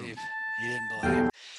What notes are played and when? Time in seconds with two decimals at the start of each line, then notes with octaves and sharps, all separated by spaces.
0.18 A5
1.03 B1 E2 G3 A4 F5 G5